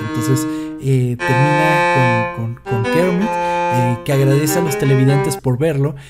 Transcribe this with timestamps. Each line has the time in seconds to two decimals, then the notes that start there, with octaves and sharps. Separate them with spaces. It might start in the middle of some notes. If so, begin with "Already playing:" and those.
Already playing: D#3
1.20 F3
2.66 G3
2.84 B3
3.02 G#3
3.21 F3
4.11 D#3
4.29 D#3
4.48 G3
4.66 G#3
4.84 G#3
5.08 G3